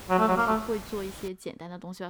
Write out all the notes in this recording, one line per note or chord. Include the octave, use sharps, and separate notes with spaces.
F#3
A3
F#3
A#3
A3